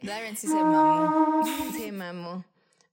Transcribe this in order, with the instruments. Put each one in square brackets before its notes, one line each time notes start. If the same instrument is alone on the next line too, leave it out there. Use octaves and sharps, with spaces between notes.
[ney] D#4